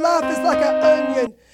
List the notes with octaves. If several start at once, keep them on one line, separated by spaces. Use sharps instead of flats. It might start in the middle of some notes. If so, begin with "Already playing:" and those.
Already playing: D#4
C4
D#4
C4